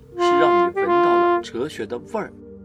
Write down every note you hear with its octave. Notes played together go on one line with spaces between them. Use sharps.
F4
G4
F4